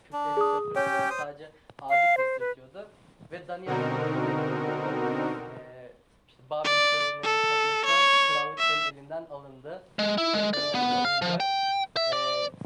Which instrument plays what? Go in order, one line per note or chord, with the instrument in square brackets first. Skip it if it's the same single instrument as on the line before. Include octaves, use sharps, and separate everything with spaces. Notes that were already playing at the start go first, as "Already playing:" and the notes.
[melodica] D4
[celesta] G#4 D#6
[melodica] C#4 G4 G5 [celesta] C#5
[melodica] C5 D#6
[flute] F5
C5
B4
[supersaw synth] B2 D3 C4 D#4 F#4 A#4
[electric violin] D5
A4
C#5
E5
[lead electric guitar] G#3
E4
G#3
D5
B3
F5
F3
G5
E5
D5